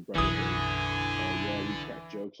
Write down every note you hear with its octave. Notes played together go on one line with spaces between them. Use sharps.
B1 F#2 D3 E3 G#5 D#6